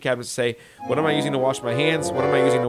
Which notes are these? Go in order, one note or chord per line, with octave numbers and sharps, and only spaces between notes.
G2 A#2 A#3 C4 G#5
G3 G#3 B3 C#4 D#4 E4
G#4
F4 G#4 B4 D5
F#2 A2 C#3 F3
F#4 A4 B4 D5 F5 G5